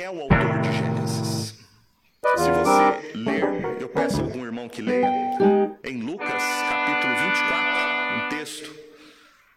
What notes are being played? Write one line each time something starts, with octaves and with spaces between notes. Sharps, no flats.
A2 C3 D#3
B4 D5 D#5
E2 F4
G3 C4 D4 A#4 D6
A3 C#4 G4 A4
C4 D4 D#4 G4 G#4 B4
F#4 A#4
B3 C#4 A#4 B4 D5 G#5
D2 A2
B3
G5
G#3 D#4 G4
B3 D4